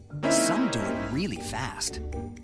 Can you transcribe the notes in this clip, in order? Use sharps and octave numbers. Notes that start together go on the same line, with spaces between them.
A#3 C4 C#4 D#4 E4 E5